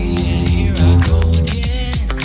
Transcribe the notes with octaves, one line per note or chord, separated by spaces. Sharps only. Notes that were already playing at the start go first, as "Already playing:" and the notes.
Already playing: F2
F2
E2